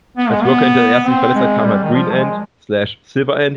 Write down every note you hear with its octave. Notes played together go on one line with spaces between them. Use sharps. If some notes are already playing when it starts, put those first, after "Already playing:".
B3
G#3
B3
C4
G#3
G3
D#3
F3
G#3